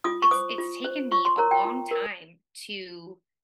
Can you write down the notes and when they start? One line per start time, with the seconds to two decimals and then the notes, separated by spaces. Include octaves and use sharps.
0.04 F4 D#6
0.22 C#6
0.31 C5 D#6
0.58 F4
0.84 C5
1.12 F4 C#6
1.25 C6
1.38 A#4 C#5 A#5
1.51 G5
1.65 F4
1.91 A#4